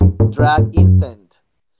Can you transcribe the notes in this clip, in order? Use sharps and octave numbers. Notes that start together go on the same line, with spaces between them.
F#2
G#2
A#2
G#2
F#2